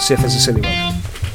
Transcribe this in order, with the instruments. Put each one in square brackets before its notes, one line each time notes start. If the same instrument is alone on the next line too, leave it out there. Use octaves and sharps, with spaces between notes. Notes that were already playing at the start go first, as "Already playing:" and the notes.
Already playing: [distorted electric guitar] G4
[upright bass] C3
[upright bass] F3 [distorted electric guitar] F4